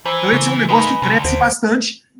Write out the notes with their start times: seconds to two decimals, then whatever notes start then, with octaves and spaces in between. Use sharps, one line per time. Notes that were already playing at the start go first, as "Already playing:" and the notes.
0.06 E3 C5 A#5 E6
0.33 C#3 C#6
0.69 G#3 D#4 B4 G#5 B5
1.02 D2 C3
1.24 D#2 C5 D7